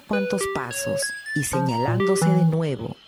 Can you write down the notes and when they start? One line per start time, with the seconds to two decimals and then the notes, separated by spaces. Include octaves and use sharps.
0.13 B4
0.41 G4
0.71 C#5
1.02 G#6
1.26 A6
1.53 F3
1.69 A#5
1.88 A#2
2.00 G4
2.22 E3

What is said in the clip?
cuantos pasos y señalándose de nuevo